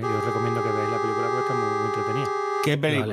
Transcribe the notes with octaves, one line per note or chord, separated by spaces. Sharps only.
G4 G#4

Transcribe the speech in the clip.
¿eh? Yo os recomiendo que veáis la película porque está muy, muy entretenida. ¿Qué Los película?